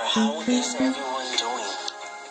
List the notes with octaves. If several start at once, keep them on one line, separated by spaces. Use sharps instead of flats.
A3
B3
C4